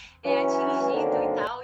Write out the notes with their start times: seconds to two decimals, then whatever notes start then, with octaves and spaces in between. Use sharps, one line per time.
0.25 E3 F#3 C#4
0.93 D3 D#3 F#3 A#3 C4 D4